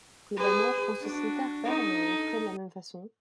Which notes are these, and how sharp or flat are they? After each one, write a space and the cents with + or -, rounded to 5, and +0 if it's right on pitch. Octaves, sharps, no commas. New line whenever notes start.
G#4 -25 B4 +40
D4 +0 F#4 +0
D#4 +10 A4 +0